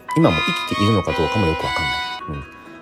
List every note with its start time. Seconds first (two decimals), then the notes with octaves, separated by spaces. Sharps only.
0.22 F4 D#6
0.68 D#5 C#6
1.06 C4 B4
1.61 F#5 B5